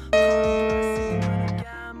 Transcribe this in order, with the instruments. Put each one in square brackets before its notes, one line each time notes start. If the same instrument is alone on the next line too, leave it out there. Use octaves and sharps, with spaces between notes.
[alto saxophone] A3 [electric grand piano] D#5
[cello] G#2 F3